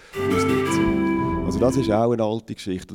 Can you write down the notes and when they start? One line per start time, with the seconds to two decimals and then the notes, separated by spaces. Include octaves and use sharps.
0.14 G2 D3 A3 C4 G4
0.31 A4
0.48 G4
0.65 D2 D3 G3 C4 E4
1.16 F1 E2 C3
1.58 F4
1.68 E4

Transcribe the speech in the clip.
ausnutzen. Also das ist auch eine alte Geschichte.